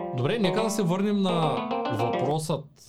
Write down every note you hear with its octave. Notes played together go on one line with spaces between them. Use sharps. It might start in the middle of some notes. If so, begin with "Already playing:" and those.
Already playing: F3 G3
F#3 G#3
G3 A3
G#3 A#3
A#3 C4
A3 B3
A#3 C4
C4 D4
A#3 C4
F3 G3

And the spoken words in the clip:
Добре, нека да се върнем на въпросът,